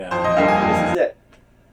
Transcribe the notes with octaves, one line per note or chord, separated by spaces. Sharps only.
F2 C5
D#5
D3 G3 A#3 F5
G#5
F2